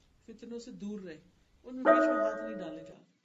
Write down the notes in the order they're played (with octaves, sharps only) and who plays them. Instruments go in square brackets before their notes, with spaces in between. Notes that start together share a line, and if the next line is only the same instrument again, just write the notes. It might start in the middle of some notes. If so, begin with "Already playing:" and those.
[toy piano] D#4 A4 C5 C#5 E5 D#6